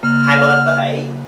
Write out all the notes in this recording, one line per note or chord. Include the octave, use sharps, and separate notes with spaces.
C#3 A#3 F6